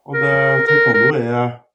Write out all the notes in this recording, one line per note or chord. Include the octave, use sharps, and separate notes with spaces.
A#4
A#4
A#4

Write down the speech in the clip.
Og det, taekwondo er